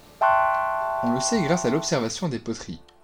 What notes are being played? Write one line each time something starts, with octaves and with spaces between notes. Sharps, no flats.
E5 G5 A5 C6 C#6 F#6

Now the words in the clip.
On le sait grâce à l'observation des poteries,